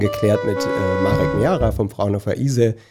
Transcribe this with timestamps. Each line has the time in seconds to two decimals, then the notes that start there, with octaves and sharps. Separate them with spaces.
0.05 D5
0.32 B4
0.56 C#4
1.10 D1 D3 D#3
1.60 C2 G2